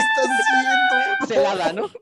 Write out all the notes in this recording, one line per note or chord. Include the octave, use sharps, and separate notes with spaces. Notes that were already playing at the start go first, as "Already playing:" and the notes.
Already playing: A5
G5
A5
G5
G5
F#5
G5